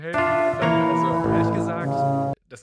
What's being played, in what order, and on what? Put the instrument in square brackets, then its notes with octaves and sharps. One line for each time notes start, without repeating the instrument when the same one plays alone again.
[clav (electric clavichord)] D4 F4 [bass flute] E5
[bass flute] E3 [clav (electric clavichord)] A#3 C#5 A#5
[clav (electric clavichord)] A1
[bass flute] C#3